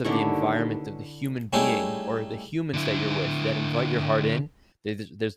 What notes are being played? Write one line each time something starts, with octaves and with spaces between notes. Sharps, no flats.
D#2 B2 D3 C#4 D4 E4 C#6
G3 A3 C#4 D#4 E4 G#4
D3 E4